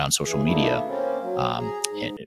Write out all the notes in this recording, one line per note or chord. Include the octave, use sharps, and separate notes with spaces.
D#2 E3 G#4
B2 D#3 A3 A#3 D4 E4
A#3 C4 C#4
F#3
G#4 A#5
G#2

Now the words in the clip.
on social media um, eh,